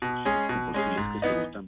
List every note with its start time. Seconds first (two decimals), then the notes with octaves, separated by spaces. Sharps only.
0.02 B2
0.25 G#3 C#4 G#4
0.49 B2
0.74 G#3 C#4 G#4
0.97 G#2
1.22 E3 B3 D#4